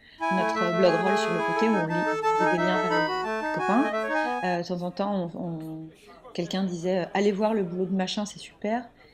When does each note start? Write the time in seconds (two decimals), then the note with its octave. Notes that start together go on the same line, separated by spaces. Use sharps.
0.20 E4 G#5
0.37 A3
0.54 A3 E5
0.71 A3
0.88 G#4 G#5
1.05 A3 G#5
1.22 G#4
1.39 E4
1.55 A4
1.73 D#4
1.89 D#4 A5
2.06 A4
2.23 A4 A5
2.34 A5
2.40 D#4
2.46 G#5
2.57 D#4 E5
2.74 A4
2.90 D#4 B5
3.08 F#4
3.24 A3 A5
3.42 D#4
3.58 F#4 G#5
3.76 A3
3.84 D#5
3.91 A3 E5
4.03 C#5
4.09 D#4
4.14 G#5
4.25 B3